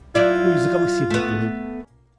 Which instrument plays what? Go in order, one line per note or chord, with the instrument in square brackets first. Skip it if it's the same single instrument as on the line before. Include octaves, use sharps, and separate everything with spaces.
[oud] F#3 E4 D5 [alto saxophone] F4
[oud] A3 B3